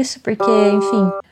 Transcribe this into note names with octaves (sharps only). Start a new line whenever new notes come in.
G3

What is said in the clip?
isso, porque, enfim,